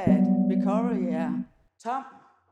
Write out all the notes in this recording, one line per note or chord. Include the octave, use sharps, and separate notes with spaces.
F#3 G3 B3